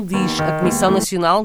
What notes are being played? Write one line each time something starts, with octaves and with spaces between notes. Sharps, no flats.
D#2 B3 D#4
D#3
D#2 G#3 B3
E3 G#3 A3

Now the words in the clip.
diz a Comissão Nacional